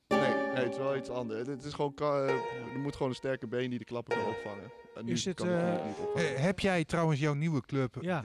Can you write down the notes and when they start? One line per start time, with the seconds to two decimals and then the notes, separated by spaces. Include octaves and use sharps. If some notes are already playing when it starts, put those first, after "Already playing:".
0.11 C#4 G4 D5
2.28 A#4
4.11 A#4
5.53 D#2
5.98 G#4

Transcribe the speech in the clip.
Nee, nee, het is wel iets anders. Het, is gewoon, eh, er moet gewoon een sterke been die de klappen kan Ja. opvangen. En nu Is het, kan ik eh, die niet opvangen. Eh, heb jij trouwens jouw nieuwe club, Ja.